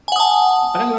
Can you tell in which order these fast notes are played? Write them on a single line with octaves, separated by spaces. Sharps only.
G#5 F#5 D#6 A5